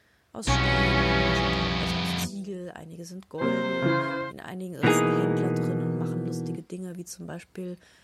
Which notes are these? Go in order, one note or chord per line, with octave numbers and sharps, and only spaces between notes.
B1 F2 E3 G3 B3 C#4
C3 A#3 C5
C#3 E3
B2 E3 A#3 D#4 G#4